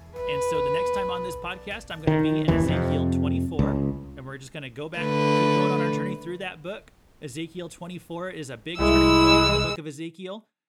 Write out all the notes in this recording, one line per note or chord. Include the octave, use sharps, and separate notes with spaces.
B4
D#3
F#1 D#2 E3
F2 C3
C#2
D3 A3 B4
C2 G#3 E4 E6